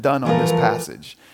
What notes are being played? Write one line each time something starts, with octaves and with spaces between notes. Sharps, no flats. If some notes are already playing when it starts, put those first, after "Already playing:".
E3 F3 A3 A#4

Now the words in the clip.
done on this passage.